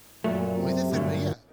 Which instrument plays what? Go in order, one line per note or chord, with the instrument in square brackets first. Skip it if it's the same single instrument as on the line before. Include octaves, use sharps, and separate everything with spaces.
[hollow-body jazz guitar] F#2 F#3 A3 [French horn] A#2
[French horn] C3
[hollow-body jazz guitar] G2 D3 F#3 A3 [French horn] A#2